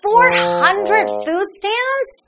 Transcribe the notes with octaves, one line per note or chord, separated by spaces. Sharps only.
F3
G#2